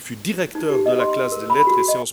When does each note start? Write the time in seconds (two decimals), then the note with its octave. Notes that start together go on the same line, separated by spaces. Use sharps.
0.55 D#4
0.70 G4
0.86 D#5
1.00 C6
1.32 A#4
1.50 B5
1.67 F#4
1.88 D#5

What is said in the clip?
fut directeur de la classe des lettres et sciences